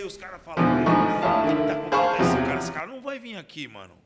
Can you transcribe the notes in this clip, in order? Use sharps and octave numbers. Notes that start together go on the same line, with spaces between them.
E2 G#2 B2 D3 E3 F3
A1 G#2 D3 F3 D#4 C#6
A1 E4 C#5 F5 A5
D3 D#3 E4
G#4 C5 F5 A5 B5 C#6
E2 C3 F3 F#3